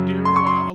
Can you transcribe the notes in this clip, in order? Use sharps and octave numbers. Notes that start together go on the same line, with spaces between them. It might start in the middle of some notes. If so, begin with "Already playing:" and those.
Already playing: F#2 C#3 F#3
C6
C#6
C6